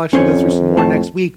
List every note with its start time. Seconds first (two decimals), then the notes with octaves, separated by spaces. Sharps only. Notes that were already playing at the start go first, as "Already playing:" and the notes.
0.13 F2 C#4 C5 C#5
0.77 A2 A5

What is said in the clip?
actually go through some more next week,